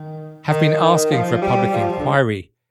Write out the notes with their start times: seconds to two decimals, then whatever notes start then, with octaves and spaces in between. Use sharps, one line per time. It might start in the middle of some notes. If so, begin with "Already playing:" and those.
Already playing: D#3
0.49 D#3
0.80 D#3
1.11 F3
1.42 G3
1.73 F3
1.99 D3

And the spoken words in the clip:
have been asking for a public inquiry